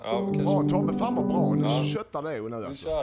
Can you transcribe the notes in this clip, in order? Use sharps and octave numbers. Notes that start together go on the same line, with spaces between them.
G3
D3
D3
G3
B3
B3
G3
D3
D3
D3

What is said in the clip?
Ja, vi kanske... Bra Tobbe, fan vad bra. Nu Ja. köttar Leo nu Vi alltså, kör.